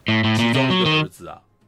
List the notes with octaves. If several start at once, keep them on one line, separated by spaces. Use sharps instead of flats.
A2
A2
A#2
C3
F#3
D#3